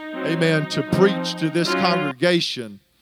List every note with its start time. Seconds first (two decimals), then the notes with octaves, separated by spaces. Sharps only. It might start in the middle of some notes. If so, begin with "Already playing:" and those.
Already playing: D#4
0.13 F#3 C4
0.89 F3 C4
1.67 F#3 C#4 F4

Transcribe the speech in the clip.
amen, to preach to this congregation